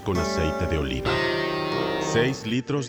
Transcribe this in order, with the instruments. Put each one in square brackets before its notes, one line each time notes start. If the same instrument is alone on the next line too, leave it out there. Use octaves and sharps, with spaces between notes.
[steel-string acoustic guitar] G3 [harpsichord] A3 [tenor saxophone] C#4
[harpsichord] C3 [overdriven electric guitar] D#3 [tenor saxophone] F#3 [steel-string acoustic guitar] F4
[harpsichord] C2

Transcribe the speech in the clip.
con aceite de oliva. 6 litros